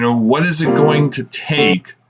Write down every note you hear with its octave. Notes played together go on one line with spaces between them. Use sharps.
C3 G3 A#3 F4
D3 A3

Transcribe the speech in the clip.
know what is it going to take